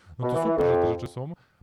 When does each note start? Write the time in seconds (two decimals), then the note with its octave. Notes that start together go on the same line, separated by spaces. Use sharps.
0.23 B2
0.34 E3
0.45 E3
0.57 F2